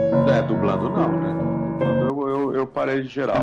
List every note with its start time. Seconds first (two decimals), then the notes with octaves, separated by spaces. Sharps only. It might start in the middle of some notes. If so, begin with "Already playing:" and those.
Already playing: F#1 E3 C#5
0.12 F#1
0.54 F#2
0.96 E3
1.38 F#1
1.81 F#1 C5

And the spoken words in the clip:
É, dublando não, né? Dublando eu, eu, eu parei de geral.